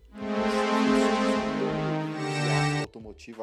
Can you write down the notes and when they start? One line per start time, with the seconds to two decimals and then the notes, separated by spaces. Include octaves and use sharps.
0.11 G#3 A3 C4
1.35 D#3
2.09 D3 G4 A#6 C#7 E7